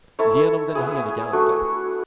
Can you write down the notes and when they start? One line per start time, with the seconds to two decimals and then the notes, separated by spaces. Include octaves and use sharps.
0.19 E4 A4 C#5 E5
0.75 B3 E4 G#4
1.33 A3 D4 F#4